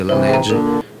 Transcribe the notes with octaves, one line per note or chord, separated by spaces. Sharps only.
C3 E3 C5
G5 A#5
A#2 D3 A#4